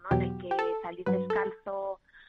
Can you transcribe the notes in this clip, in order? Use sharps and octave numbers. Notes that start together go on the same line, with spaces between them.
E2 B2 F#3 G4
G4
A4
G2 F#3 B4
A4